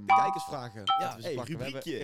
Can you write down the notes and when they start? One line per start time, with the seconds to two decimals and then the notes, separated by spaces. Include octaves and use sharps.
0.10 G5 B5 C#6 D#6
0.87 G5 E6 G7